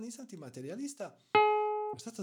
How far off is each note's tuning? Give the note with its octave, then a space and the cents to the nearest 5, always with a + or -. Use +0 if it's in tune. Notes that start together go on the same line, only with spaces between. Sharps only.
G#4 +30